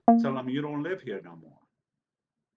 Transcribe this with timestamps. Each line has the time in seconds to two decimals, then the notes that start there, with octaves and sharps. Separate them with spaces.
0.08 A#3